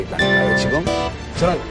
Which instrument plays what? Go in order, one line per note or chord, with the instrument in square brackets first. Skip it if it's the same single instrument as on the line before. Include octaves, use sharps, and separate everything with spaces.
[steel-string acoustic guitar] F2 C3 G3 [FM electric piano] A6
[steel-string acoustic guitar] B3 E4 D5